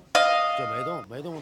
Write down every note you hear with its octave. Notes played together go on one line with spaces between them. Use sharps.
D#5 F5